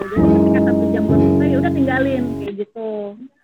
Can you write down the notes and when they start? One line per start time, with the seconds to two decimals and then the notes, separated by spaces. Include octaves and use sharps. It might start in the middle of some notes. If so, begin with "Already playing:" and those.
0.16 F#2 E3 G#3 D#4
1.08 F#2 C#3 E3